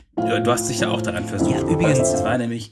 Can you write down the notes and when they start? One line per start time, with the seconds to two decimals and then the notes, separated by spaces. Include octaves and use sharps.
0.17 A2 F3 F4
0.78 A2 F3
1.39 F2 D3 F3 E4
1.53 G4
1.68 A4
1.84 C5
1.99 F2 D3 F3 E5
2.14 F5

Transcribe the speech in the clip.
Du hast dich ja auch daran versucht. Ja, übrigens, es war nämlich.